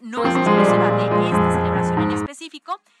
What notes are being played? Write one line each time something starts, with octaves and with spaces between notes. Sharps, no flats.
A#3
F3 C4
C4
F3 G#3
G3
A#2
A#2
F3 G#3
F2 G#3
F2
F2
G#2